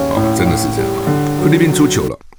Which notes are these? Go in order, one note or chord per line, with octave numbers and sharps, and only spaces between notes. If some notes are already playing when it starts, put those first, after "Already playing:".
Already playing: D#2 C#4
A2
A2
G3
D3
F#3
F#3